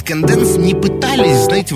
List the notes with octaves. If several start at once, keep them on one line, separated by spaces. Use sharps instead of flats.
E2 D3 G3 F#4 A4
G4 B4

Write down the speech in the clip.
Can Dance не пытались, знаете,